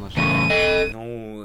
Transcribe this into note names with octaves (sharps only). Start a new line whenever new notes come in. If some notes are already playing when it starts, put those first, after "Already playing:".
A2 C#3 E3 D#7
A4 D#5